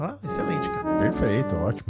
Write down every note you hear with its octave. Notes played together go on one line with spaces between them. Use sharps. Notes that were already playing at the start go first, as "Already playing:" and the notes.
F#2 C#3 F3 G#3 G#4
F2 D3 F#3 A3 D#4
D4
G2 D3 G3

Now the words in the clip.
Ó, excelente, cara. Perfeito, ótimo.